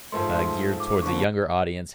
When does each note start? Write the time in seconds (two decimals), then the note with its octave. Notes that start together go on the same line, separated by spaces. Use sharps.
0.12 G#2 F3 A3 C6
0.35 C6
0.80 D6
1.02 D3 F3 A#3 C#6